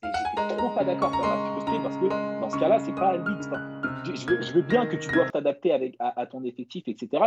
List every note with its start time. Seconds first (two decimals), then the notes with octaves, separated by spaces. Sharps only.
0.03 F5
0.14 F#5
0.25 G#5
0.37 G#3 A#5
0.58 A#5
0.80 C#3
1.02 C#6
1.13 A#5
1.23 G#3 C6
1.67 C#3 A#5
2.10 G#3 C6
2.53 C#3 C#6
2.97 G#3 D#6
3.26 F6
3.40 C#3
3.54 F#6
3.83 C3 F6
4.28 A#3 G#6
4.70 D#3 A#6
5.09 A#6
5.13 C3 G#6